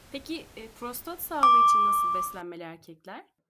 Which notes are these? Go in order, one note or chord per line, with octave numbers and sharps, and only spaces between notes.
D6